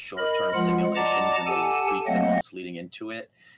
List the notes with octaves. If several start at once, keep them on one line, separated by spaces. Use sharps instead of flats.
A#4 D#5 B5
F3 G#3 F4 F#5
D5 D#5 F#5 A5 A#5 D6
G4 A4 F#5 G#5 A5
F#3 A3 A#3 C4 D#5 F#5